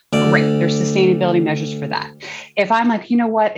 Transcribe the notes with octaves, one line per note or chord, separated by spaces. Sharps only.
D2 D5